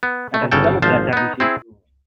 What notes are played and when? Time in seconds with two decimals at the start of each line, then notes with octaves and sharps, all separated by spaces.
0.03 B3
0.34 A3
0.52 G1 C#3 A4 G5
0.82 G#1 F3 C5 A5
1.13 B3 D#4
1.40 C4 E4 G#4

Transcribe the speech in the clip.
nah dari situ aku belajar di situ